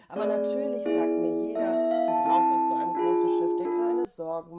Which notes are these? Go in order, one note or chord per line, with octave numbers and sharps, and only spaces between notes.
A3 C4 G#4 D5
B3 E4 G#4
B3 E4 A4 E5
E5
F5
A5
C4 E4 A4 A5
D4 F4 G#4
D4 F4 A4